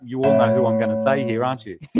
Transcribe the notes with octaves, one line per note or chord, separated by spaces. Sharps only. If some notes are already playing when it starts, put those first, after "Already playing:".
A2 F3 A3 C#5 E5 F#5 B5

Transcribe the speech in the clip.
You all know who I'm going to say here, aren't you?